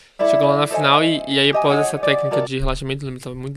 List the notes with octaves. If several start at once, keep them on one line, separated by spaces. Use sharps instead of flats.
E4 A4 D5 E5
A4 C5 D#5 G#5
G4 D#5 G#5
D#4 C#5 F#5
D5
F#4 A4 A#4 D5